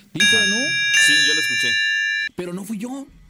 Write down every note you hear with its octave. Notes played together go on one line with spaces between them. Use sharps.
G#6 D7 F7
A6 D7 F7